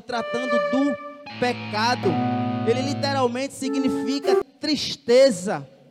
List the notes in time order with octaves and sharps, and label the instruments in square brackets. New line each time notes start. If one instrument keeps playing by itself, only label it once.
[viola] D5
[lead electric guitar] A2 G#5
[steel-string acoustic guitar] B2 [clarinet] B3
[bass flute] C#4 [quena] A4
[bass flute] F#4 [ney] G4 [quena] F5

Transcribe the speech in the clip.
tratando do pecado, ele literalmente significa tristeza,